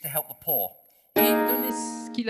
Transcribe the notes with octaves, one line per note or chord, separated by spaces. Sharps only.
A#3 D#4 G#4